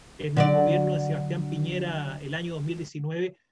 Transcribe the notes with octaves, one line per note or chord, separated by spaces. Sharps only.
D3 F#3 D5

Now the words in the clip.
en el gobierno de Sebastián Piñera el año 2019